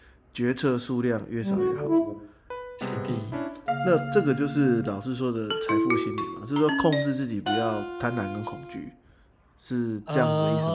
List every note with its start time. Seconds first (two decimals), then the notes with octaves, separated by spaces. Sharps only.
1.42 G3
1.55 F#4
1.74 D3
1.88 E4
2.01 G#2
2.50 B4
2.81 C3 G3 G#3 B3
3.32 C#4 D4 E4
3.68 C#3 A#3 F5
5.50 A4
5.69 E4
5.90 F#4
6.18 C#6
6.56 A#5
6.69 C#4
6.93 D5
7.46 F4 F#5